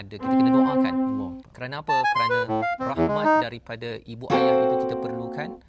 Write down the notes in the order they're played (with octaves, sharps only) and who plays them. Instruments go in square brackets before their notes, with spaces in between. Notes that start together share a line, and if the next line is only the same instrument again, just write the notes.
[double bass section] C4
[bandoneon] A5
G#5
C6
B4
A2
F5
C4
E2
G#3
D#4
[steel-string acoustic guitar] A#3 C4 F#4 A4 C5 G5